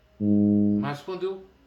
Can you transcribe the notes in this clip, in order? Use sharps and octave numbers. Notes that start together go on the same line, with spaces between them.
G#2